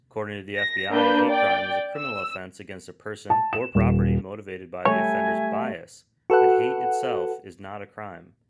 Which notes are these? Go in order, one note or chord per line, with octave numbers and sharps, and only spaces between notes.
A#6
A#3 D4 B4 G6
D5 G5
E6
A5
E7
D#1
G3 A3 C#5 E5 G#5
F#4 A4 B4 F#5